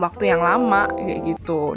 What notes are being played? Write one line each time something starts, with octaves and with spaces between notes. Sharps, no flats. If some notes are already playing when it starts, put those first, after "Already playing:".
B3
E3
G3
C3
F3
A2
D4
G3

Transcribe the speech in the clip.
waktu yang lama kayak gitu.